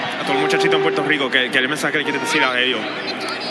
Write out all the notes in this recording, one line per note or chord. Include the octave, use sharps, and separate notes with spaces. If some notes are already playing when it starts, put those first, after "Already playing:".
G4
A#4